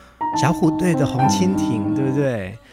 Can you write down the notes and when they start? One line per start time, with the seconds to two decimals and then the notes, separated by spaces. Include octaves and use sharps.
0.21 A#5
0.32 D#3 A5
0.63 D#3
0.94 C4
1.19 G5
1.24 G2 A5
1.53 D#3
1.84 D#3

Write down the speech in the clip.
小虎队的《红蜻蜓》，对不对？